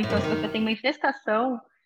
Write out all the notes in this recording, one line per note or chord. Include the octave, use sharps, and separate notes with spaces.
A2
F#2
C3
D#3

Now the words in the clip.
Então, se você tem uma infestação